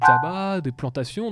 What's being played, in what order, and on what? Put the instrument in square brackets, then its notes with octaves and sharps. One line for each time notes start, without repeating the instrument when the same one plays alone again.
[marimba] F#5 G#5 A5 C6 F#6 G6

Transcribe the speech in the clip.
tabac, des plantations.